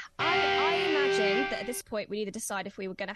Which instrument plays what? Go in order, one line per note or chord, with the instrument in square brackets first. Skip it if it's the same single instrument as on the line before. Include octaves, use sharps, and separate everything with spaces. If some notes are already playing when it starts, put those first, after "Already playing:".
[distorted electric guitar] G4 F5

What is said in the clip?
I I imagined that at this point we'd either decide if we were going to